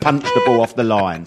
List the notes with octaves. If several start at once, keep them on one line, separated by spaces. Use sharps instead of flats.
B4